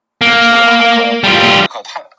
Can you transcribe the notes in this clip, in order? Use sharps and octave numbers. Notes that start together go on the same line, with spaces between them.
A#3
G3 F4